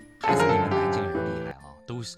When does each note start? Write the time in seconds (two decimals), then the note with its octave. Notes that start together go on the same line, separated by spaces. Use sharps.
0.24 A4
0.29 F#2 D3 F3 G#4
0.40 A#4
0.49 A4
0.71 G4
1.14 A2 E3